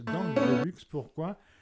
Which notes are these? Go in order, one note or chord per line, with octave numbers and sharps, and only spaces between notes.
A3
C#4
B3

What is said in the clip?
Gang de luxe, pourquoi?